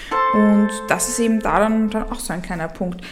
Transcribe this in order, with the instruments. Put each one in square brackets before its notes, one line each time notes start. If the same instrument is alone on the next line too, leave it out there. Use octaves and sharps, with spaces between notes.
[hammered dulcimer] A4 C5 A5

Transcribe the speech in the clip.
Und das ist eben da dann auch so ein kleiner Punkt.